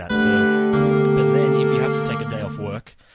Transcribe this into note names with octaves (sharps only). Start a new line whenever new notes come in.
D3 A3 G4 B4
D3 A#3 B3 A4